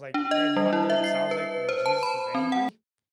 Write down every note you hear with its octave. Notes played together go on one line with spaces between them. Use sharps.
D4
D#5
G3
E4
E5
C7
B4
C5
A5
B5
C4
F#5